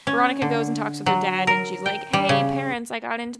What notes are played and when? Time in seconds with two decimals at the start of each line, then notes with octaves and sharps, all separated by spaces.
0.07 C#4
0.42 D3
1.06 F#3
1.47 A#4
1.86 G5
2.13 G3
2.29 C#3